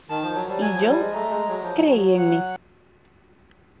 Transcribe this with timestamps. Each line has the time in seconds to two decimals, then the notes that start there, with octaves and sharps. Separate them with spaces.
0.09 D#3 A5
0.23 F3
0.35 F#3
0.48 G3
0.61 F#3 G#5
0.74 F3
0.87 G3
1.00 G#3
1.13 A3 A#5
1.31 G#3
1.48 F#3
1.62 F3
1.75 F#3
2.17 F#5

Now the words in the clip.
Y yo creí en mí.